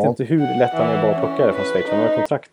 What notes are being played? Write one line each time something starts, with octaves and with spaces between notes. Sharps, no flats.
F#5
E3
C#4
B4
D#4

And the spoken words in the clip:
Ja. inte hur lätt han är att bara plocka det från Schweiz. Han har ju kontrakt